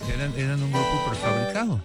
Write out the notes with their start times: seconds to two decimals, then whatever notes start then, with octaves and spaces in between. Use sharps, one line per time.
0.01 G#3 C5
0.74 D3 E3 B3 G5 B5
1.23 G2 D5 G5 D6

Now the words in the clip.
eran, eran un grupo prefabricado.